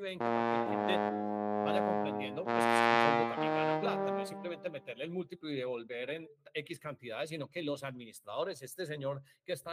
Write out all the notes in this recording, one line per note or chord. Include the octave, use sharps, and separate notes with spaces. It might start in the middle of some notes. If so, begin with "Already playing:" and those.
A#2
G#2
G#2
A#2
D#3
G3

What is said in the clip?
20 para que la gente vaya comprendiendo pues que es que un fondo también gana plata, no es simplemente meterle el múltiplo y devolver en X cantidades, sino que los administradores, este señor que está